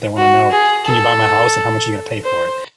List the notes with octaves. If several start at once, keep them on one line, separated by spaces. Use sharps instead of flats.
F#4
G#4
A4
C5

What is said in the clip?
They want to know, can you buy my house and how much are you going to pay for it?